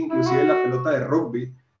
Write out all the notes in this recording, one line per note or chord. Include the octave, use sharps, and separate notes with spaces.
E4
F#4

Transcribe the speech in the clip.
inclusive la pelota de rugby